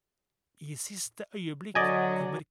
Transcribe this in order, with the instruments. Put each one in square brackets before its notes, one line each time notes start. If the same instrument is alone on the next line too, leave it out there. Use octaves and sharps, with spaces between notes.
[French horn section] D3 F#3 [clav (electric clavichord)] D5 D#5 G#5